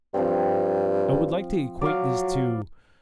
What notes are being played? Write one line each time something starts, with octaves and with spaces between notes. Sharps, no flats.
G2 F3 C4
F#3 D5 F5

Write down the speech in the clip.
I would like to equate this to